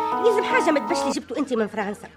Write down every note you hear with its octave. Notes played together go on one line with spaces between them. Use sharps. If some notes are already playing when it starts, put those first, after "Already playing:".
Already playing: D#4 A4 D#5
B3
D#4 A4 D#5
C#4